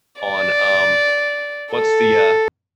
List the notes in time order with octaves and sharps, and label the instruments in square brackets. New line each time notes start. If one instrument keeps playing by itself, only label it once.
[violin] D5
A4